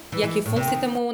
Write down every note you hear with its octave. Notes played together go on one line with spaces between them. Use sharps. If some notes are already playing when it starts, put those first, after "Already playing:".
E3
E3
A2
C3
D#3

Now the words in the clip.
jakie funkcje temu